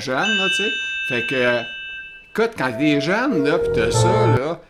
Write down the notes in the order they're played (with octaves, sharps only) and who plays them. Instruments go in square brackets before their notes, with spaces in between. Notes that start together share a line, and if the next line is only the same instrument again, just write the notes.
[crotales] G6 E7 F#7
[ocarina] E5
A#4
[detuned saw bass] E1
[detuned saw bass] A#2 [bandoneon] A4 [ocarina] C5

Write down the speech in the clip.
jeune, là, tu sais. Fait que, écoute, quand t'es jeune, là, pis t'as ça, là,